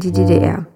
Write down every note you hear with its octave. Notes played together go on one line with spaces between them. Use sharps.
G2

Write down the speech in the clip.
die DDR.